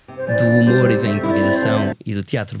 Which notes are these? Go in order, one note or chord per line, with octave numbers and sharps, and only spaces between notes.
C3
C5
E3 D5
D4
G3 C5
C3
A3 E5
E4
D5
C4
C5
D3
E5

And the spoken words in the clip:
do humor e da improvisação e do teatro.